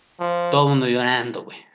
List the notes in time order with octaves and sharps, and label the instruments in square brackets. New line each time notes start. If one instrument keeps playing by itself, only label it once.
[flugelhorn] F3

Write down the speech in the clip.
Todo el mundo llorando, güey.